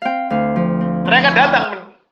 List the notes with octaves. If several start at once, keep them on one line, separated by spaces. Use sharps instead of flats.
C4 F5 G5
D2 F5
F3
C4
C4
E4